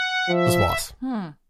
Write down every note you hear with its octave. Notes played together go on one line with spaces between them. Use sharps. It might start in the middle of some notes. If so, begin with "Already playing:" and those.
Already playing: F#5
F3 E5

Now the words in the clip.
Das war's. Hm.